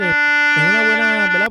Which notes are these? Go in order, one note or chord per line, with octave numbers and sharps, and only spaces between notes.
D4
D4